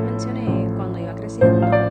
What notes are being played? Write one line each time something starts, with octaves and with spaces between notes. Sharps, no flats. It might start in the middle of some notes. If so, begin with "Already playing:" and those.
Already playing: A1 A2 F3 A4
A1 A2 F3
A1 A2 F3 C5
F5
D5